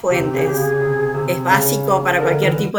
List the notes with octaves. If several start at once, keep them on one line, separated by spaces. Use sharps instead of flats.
C3 G4
C#3 G#4
G4
C#3 G#4
C3
C3
C#3
D3 A#4
E3 B4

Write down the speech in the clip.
fuentes. Es básico para cualquier tipo